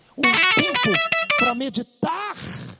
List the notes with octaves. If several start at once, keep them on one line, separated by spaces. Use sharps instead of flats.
F#4
A4
E4
F#4
A4
D5
B4
D5
E5
E5
D5
E5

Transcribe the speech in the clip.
um tempo para meditar